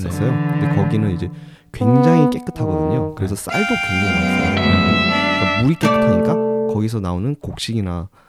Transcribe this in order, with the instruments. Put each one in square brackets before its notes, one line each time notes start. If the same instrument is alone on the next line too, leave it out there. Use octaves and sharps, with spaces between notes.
[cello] D3 E3
[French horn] B3
D#3
[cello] F5 G5
[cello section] F#2 G#3 B3
[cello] D2 F3 [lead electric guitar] E5
[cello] D4
[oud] C3 A3 D5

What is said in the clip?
있었어요. 근데 거기는 이제 굉장히 깨끗하거든요. 그래서 쌀도 굉장히 맛있어요. 네. 무, 그러니까 물이 깨끗하니까 거기서 나오는 곡식이나